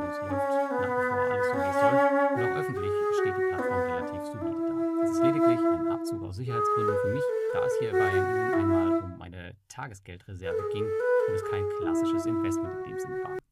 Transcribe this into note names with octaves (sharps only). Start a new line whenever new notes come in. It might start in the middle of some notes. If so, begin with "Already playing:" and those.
Already playing: D4
C#4
B3
C#4
F#4
F#4
G#4
F#4
B3
D4
E4
G#4
B4
A4
B4
A4
F#4
F#4
E4
B4
A4
G#4
A4
B4
A4
G#4
E4
E4
F#4